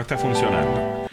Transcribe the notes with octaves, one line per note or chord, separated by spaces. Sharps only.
A2 G3 B3 G4 G5
A5
E5
E5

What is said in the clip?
está funcionando.